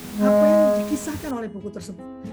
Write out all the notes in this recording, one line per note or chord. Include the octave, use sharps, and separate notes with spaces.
G#3